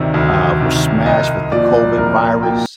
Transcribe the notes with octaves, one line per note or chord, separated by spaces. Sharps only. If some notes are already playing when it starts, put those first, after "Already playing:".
Already playing: D2 C3 D#3 D5
D2
C3 D#3
C2 D#5
A#2 F3 D5
C2 A#4
A#2 F3 G5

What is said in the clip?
Uh, we're smashed with the COVID virus,